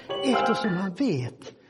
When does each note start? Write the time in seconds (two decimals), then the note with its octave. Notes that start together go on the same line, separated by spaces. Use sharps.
0.09 G4 C#5 F#7
0.32 C5 F5 G5 G#5 E6 F6
0.64 A6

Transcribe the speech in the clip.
eftersom han vet